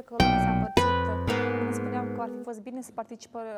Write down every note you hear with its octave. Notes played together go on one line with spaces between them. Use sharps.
B1 A#2 G5
F2 B4
G#2 G#3 A#3 B3